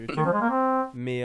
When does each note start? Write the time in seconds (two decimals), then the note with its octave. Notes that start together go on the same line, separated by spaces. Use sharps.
0.17 D#3
0.25 F3
0.33 G#3
0.41 A#3
0.50 C4